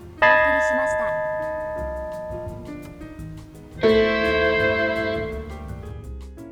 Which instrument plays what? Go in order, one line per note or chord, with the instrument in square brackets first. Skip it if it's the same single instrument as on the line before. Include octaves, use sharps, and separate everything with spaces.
[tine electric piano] D#5 A5 B5 G#6 A6 C7
[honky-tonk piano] A3 [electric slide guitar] E4 [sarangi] C5